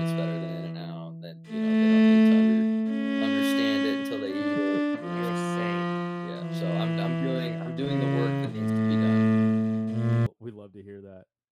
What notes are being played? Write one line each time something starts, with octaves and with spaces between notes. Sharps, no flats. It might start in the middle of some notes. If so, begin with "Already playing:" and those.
Already playing: E3
A3
C#4
D4
F3
E3
C#3
A2
A#2